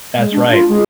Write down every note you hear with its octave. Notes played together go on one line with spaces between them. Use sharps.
G#3
D4
F4
G#3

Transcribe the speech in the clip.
That's right.